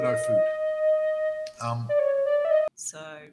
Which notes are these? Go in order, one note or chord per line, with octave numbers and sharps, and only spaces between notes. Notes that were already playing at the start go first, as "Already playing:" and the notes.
Already playing: D#5
D5
C#5
D5
E5
D#5